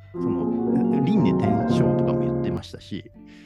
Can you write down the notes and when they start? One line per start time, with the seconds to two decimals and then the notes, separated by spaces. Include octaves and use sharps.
0.14 F3 C4
0.40 A#2 G#4
0.58 F#4
0.66 F#3 A#3 C#4
0.74 F#4
0.91 C3 G#4
1.17 D#3 F#3 C4 A#4
1.43 D#2 F5
1.60 C5
1.69 C#3 F3 G#3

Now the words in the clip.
その、え輪廻転生とかも言ってましたし、